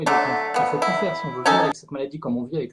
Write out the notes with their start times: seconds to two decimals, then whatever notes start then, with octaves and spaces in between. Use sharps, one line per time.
0.06 D3 F#3 A3
0.54 F3 B3
0.82 E4
1.46 C#4 D#4 A4 G#5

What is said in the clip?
Et donc il faut tout faire si on veut vivre avec cette maladie comme on vit avec